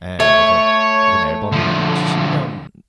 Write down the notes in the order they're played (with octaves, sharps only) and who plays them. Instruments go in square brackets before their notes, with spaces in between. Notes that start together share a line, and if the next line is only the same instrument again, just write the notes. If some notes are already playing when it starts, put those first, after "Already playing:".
[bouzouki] A3 [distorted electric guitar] C#5
[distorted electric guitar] D3 F3